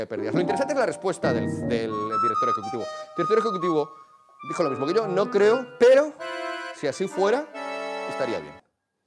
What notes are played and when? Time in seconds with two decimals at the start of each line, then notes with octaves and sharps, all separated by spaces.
0.17 D#4 E4 G4
0.33 E3 C4 D4
0.47 F5 G5 A#5
0.83 D5
1.23 G2 C3 D#3 E3 A#3 A#6
1.60 D#2 A#2 D3 C#4
1.90 C#6
2.11 E6
2.34 D#6
2.62 G5
2.79 D#5
3.16 D#6
3.60 C#6
4.40 D6
4.61 D3 F#4 D#6
5.00 D#3
5.20 B3
5.41 G#2 C#3 B4 F6
6.20 E4 F4 C5 E5 F#6
6.93 D6
7.10 G3 D4 D#4
7.54 G3 C#4 A4 E5 E6